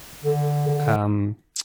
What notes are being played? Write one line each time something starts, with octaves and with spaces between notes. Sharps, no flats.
D3
D3